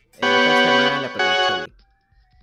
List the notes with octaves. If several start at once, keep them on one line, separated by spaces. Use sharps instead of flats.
B3 G4 C#5 F#5
F#4 G#4 C#5 F#5